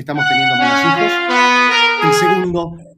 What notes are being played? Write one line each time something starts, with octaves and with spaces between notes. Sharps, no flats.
F#5
C#4
F4
B3
A#4
G#4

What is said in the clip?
estamos teniendo menos hijos, el segundo